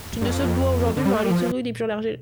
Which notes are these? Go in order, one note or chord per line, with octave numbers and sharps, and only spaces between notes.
G2
F2
D3
G3
A3
G3
F3